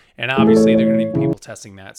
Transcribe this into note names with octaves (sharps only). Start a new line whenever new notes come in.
A2 E3 G#4
A4
C#5
C#5
C#3 E3